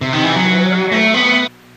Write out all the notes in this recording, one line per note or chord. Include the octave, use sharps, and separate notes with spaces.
C3
D#3
E3
F#3
A3
B3